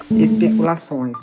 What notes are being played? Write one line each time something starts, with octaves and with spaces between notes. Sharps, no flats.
A3